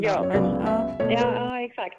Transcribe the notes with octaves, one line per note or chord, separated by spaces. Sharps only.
C#5
C#2 C#3 F#3 B3 D5
E5
B2 A3 C#5
B4